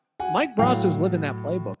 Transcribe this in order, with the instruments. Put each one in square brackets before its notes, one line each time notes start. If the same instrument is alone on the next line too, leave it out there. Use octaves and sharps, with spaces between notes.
[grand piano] F#5 G#5
A2 F#3 F5 G5